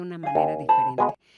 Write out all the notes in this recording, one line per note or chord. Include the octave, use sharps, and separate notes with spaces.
F5 G#5
D#2
C5 A5 B5
B2 G#3 B3 G#5